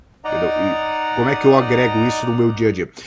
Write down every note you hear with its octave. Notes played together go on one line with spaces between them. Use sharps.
D#4 D5 D#5 F#5 A#5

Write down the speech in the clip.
Entendeu? E como é que eu agrego isso no meu dia a dia?